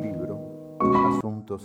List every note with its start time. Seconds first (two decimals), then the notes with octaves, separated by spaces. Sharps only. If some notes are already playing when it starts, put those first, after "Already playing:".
Already playing: D#3 B3 D#4
0.80 B2 G#3 C#4 C#6
0.95 B5